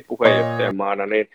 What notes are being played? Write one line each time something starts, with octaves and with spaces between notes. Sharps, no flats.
A#2 C#5 D#5